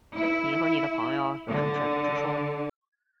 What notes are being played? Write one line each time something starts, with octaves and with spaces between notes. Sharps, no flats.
E4
D3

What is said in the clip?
你和你的朋友有什么事就直说了。